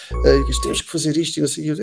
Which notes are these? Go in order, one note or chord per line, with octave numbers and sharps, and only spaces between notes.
A#1 C#6